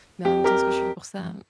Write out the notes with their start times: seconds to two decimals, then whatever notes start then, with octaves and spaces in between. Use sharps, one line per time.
0.25 F2 G4
0.44 G4 A#4